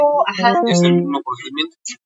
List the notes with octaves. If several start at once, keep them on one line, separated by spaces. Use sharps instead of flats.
F#3
G3
F4
A#3
F3